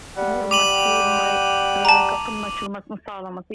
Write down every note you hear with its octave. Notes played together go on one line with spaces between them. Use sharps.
G3 F#5
F#5 G5 D6 D#7 F#7
A5 A#5